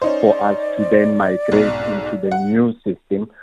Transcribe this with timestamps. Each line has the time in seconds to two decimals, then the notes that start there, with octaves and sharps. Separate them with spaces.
0.02 C#4 D#4 C5 D5
1.52 B1 G#2
2.32 F#5